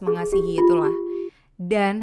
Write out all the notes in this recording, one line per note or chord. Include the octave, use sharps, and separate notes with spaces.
G#4
G4
F4
G4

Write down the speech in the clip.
mengasihi itulah. Dan